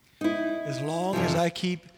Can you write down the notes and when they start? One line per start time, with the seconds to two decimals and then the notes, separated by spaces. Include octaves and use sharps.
0.21 D#4 E4
1.13 F2 C3 E3 F3